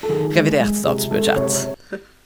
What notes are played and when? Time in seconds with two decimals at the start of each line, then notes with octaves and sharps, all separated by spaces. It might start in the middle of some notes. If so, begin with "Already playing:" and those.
0.03 A4
0.09 D#3 G#4
0.35 G#3
0.59 G#3
0.85 C3 G#4
1.11 G#3 A4
1.36 C3 C#5